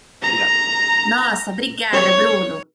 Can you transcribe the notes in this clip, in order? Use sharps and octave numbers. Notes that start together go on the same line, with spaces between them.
A#5
C#5